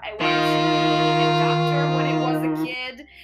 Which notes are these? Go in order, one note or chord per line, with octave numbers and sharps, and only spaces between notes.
D#3 F4